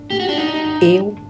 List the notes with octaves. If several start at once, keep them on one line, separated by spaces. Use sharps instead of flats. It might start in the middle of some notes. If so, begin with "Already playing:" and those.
G4
F#4
D4
D#4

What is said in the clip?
Eu